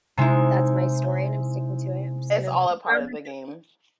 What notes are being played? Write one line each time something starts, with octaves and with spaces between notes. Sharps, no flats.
C3 G#3 D#4 E4